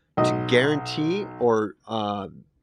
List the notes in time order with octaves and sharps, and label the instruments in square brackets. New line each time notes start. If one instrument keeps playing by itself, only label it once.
[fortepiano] B1 D#5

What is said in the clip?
to guarantee or uh,